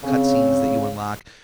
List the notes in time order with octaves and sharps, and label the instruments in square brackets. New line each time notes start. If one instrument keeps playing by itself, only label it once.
[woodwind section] C#3 C4